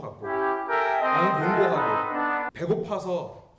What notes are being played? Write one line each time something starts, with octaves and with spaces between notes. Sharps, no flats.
C#4 E4 G4
A4 A#4 E5 G5 G#5
C4 D#5
G#3 A3 F4 A4 F#5
C4 D#4 A4 B4
B3 D4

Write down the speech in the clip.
같고 나는 공고하고 배고파서